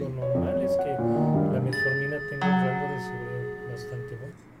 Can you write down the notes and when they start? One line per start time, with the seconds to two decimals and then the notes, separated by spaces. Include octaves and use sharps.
0.22 C#5
0.35 F2
0.46 C#5
0.63 C#5
0.79 F#5
0.99 A#2
1.15 D#3
1.34 G2
1.73 G#4 A6
2.41 F#3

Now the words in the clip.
lo normal es que la metformina tenga un rango de seguridad bastante bueno.